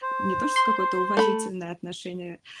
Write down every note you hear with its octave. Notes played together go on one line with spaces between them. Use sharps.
C5
C6
A3 B5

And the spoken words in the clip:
не то, что какое-то уважительное отношение